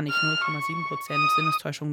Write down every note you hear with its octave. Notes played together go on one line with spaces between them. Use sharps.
F6
C#6
D#6